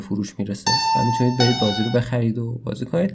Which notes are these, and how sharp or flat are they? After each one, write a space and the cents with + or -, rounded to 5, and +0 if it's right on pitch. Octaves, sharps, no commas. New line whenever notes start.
A5 +25
F#5 +5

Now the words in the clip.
فروش می‌رسه و می‌تونید برید بازی رو بخرید و بازی کنید.